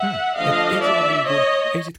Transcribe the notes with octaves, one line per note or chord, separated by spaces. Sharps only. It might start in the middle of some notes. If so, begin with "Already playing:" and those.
Already playing: E5 F#5
D3 F3 A3 D4 D#5 F5
D5 E5
C#5 D#5